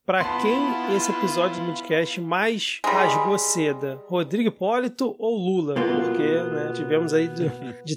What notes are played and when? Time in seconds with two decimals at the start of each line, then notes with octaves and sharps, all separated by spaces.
0.20 B3 E4 F4 B4 A5 C6
2.84 G3 G#3
5.76 B2 A#3 B3 F4